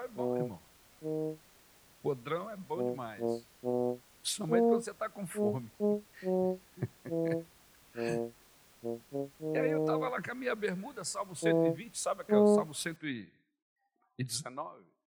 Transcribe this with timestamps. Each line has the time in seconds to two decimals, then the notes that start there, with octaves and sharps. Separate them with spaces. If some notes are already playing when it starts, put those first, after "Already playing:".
0.18 B2
1.03 D#3
2.77 B2
3.20 A#2
3.64 B2
4.50 A#3
5.37 G#3
5.81 G#3
6.24 F#3
7.10 E3
7.97 A#2
8.84 A#2
9.13 C#3
9.42 D#3
11.43 E3
12.31 G#3